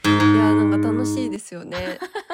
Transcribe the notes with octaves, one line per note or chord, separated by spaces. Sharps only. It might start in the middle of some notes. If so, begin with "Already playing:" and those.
G#2
G#2